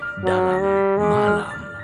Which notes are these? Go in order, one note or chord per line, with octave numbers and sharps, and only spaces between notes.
F#3
G3
G#3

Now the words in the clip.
dalam Malam